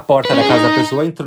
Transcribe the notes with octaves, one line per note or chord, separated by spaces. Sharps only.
B4
C#4
G#4
D#4